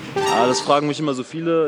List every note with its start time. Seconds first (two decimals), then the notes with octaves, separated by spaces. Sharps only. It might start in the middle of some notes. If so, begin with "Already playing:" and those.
0.16 G4
0.21 A5
0.26 A#5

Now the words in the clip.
Ah, das fragen mich immer so viele.